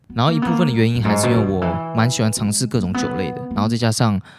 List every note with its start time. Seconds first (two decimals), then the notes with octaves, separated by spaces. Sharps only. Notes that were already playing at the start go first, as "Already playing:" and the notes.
0.10 B3
0.28 A#3
0.42 B3
0.47 A#3
0.67 G#3
0.95 F#2
1.05 G#2
1.23 B2
1.36 C#3
1.48 D#3
1.62 E3
2.37 G#3
2.74 A#3
2.90 A#3
2.94 B3
3.51 A#3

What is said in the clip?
然后一部分的原因还是因为我蛮喜欢尝试各种酒类的，然后再加上